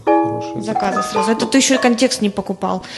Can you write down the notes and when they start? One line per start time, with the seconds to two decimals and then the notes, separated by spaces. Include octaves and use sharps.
0.07 E4 G#4 D5 G#5
0.75 F#5 G5
0.92 D#5 D#6
1.15 A4 A5 C6
1.74 D#5 E5 C#6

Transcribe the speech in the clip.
хорошие заказы. заказы сразу. Это ты еще и контекст не покупал.